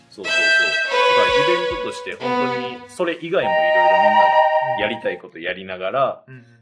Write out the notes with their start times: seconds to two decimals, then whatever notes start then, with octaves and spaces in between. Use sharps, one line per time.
0.24 E5 G6
0.87 B4 C#5
2.20 B3
3.43 D#5 G5 A#5